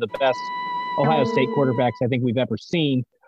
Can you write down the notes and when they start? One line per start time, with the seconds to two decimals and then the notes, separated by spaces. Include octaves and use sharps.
0.14 B5
1.04 A3 A#3